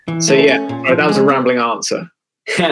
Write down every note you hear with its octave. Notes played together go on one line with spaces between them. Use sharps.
E3
A3
C#4
A#2
F3
G#3
C4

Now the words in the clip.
so yeah, sorry, that was a rambling answer.